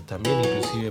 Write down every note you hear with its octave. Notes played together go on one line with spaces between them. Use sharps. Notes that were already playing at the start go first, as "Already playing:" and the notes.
E3
F#3
G#4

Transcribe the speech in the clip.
también inclusive